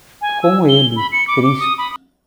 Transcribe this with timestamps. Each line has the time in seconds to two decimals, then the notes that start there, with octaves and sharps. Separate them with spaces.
0.22 G#5
0.42 E6
0.69 G7
0.96 B5
1.12 C#7
1.27 D6
1.43 D6
1.60 D#6
1.78 B5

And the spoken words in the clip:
com ele, Cristo.